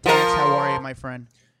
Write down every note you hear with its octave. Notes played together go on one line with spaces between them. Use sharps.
F3 A#4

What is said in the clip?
Dax, how are you, my friend?